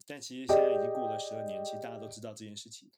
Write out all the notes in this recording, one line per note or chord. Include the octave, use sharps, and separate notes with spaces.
G4 G#4 D5 D#5 G5